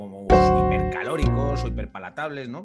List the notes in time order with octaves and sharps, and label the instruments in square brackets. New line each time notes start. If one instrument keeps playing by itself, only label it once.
[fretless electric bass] G#1 D2 F#3 [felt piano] F#4 C5
[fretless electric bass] A#1 A#2